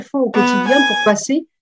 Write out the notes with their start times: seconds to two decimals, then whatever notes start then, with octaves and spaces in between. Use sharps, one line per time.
0.34 B3
0.69 G#5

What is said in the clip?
font au quotidien pour passer